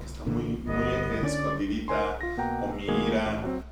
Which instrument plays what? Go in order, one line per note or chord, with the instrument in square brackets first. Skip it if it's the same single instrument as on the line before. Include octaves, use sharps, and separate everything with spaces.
[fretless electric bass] A#2 D3 E3
[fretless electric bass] G1 [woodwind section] C2 B3 D#5
[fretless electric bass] D3 C#4 [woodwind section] D5
[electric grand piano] A#4 C5 G#5 A#5 C6
F4 A#6
B2 A#3 F#5 G5 A#5
B2 D#3 G#3 A#3 G#4
A1
F#3 C4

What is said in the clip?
Que está muy, muy escondidita, o mi ira,